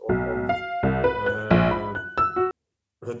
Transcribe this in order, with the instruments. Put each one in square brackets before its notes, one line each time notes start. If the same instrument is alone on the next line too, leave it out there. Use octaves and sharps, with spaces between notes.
[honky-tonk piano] B1
F5
C2
B4
F#6
A#1
B5
F#6
E6
F#4